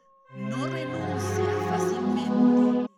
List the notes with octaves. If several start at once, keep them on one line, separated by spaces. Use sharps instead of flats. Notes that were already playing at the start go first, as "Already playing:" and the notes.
C3 C5
G2 F3 F#4 G#4
G#3 B3